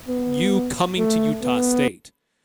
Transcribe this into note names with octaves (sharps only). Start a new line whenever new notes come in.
B3
A3
B3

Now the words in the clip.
you coming to Utah State.